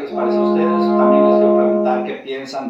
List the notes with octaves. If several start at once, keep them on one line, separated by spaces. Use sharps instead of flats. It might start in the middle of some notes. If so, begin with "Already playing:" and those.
G#3 F4